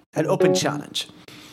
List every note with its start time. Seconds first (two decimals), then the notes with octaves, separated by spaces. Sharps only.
0.17 D3
0.40 F#3 C#4 F#4
0.62 D3